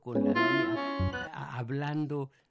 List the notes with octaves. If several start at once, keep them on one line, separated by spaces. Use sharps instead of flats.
G#3 B3 C#4
E4 F4
C#4
F#2
B3 F#6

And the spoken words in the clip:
con la mía, hablando